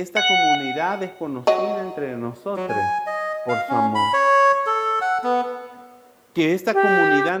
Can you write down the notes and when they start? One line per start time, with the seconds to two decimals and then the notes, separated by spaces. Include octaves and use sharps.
0.17 F#5
1.47 F#3 D#5
2.56 F#3
2.69 G#5
3.06 D#5
3.49 F5
3.69 C#4
3.95 B5
4.13 C#5
4.66 A4
5.01 F#5
5.24 B3
6.73 G4